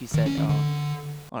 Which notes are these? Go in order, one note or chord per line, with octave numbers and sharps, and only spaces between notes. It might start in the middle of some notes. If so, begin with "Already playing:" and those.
D#3
C#4
D#3
D3